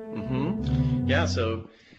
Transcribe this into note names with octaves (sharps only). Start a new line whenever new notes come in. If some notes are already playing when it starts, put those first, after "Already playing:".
Already playing: A3
C2 B2
D2 C3 B3
F#2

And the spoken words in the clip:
Mm-hmm. Yeah. So